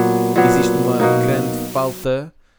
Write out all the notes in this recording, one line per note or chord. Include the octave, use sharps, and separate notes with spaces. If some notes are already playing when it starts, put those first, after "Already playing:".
Already playing: A#2 F#3 B3
A#2 F#3 B3
B2 A#3 D#4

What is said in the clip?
existe uma grande falta